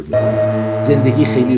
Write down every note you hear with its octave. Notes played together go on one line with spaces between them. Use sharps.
A2 D#5